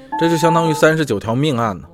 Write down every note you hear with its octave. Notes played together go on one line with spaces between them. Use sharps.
D#4
D#4
A#4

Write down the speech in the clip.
这就相当于三十九条命案呢。